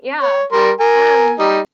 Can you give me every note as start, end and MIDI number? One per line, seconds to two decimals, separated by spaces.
0.22 0.44 73
0.52 0.71 55
0.52 0.71 70
0.52 0.71 84
0.80 1.34 70
0.80 1.34 80
1.39 1.60 55
1.39 1.60 63